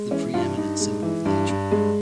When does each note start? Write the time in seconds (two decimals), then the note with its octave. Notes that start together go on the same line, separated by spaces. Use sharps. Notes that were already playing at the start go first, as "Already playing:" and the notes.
Already playing: G#3
0.11 E3 C#4
0.34 G2 F4
0.57 G2 D#4
0.80 G#3
1.03 E3
1.25 G2
1.49 G2
1.71 G#3